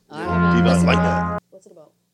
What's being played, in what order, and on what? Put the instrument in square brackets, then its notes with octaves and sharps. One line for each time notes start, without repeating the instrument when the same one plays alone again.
[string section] F2 [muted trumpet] F4
[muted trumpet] G#3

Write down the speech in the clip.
I haven't. People what's it like about? that. What's it about?